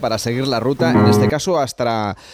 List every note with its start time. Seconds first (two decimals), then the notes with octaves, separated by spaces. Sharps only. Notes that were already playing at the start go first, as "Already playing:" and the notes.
0.79 B2
0.94 G#2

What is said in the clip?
para seguir la ruta, en este caso hasta